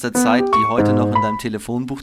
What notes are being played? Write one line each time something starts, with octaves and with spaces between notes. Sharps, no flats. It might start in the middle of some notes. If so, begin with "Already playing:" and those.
B3
G4
C#6
G#2
B5